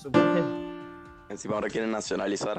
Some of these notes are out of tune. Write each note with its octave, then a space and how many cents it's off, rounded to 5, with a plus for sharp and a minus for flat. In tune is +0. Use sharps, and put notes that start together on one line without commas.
F3 +0 D4 +0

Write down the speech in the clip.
su plantel. Encima ahora quieren nacionalizar